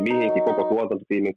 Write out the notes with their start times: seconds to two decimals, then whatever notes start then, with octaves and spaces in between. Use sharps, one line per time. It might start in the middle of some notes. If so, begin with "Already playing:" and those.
Already playing: A#4 D#5
0.10 D#4
0.28 F#3
0.47 D#4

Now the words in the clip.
mihinkin, koko tuotantotiimin